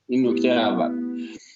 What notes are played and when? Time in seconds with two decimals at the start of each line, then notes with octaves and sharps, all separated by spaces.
0.22 A3 B3 E4 G4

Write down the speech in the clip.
این نکته اول.